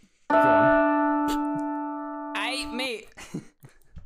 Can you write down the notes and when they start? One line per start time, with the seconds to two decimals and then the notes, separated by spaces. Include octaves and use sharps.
0.30 D4 E5